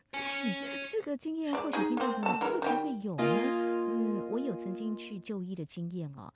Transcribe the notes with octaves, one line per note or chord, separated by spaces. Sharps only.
C#5 G#5
G#3 D5
D#4 G#4
A#3 C4
A4 A5
E3 G#3 A#4
D#3 G3 G5
A#3 F4 D#5 G#5